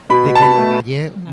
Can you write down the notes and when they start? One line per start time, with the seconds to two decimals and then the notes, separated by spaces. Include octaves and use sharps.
0.10 B2 B5
0.26 B2
0.35 A5
0.41 B2 B5
0.57 A3